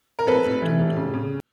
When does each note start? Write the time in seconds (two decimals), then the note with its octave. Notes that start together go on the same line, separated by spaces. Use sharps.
0.19 A#4
0.27 F2 A4 B4
0.45 F1
0.62 E3
0.79 F1
0.96 C#3
1.14 C#3